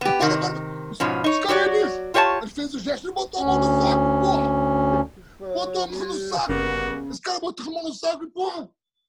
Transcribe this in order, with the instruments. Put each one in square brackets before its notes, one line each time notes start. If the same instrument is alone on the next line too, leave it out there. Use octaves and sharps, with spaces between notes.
[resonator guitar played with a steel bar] B3 G4
C3 D#3
G#2 B2 F3 C#4
D#4 C#5
F#3 F#4 C#5 D5
F4 G4 C#5 F#5 A5
[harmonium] D2 C#4
[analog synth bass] G1 [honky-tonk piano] C#3 [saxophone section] G3 A#3 B3 [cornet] F#4